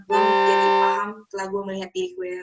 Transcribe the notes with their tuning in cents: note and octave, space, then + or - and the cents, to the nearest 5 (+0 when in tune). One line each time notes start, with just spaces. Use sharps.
G3 +0 C5 +0 A#5 -45